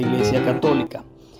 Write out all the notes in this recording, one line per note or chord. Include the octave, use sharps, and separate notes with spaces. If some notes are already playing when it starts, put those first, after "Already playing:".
D#3 F#3
G#2 G#4
C3 E3 F3 C#4 F#4
E2 E3 D4 A5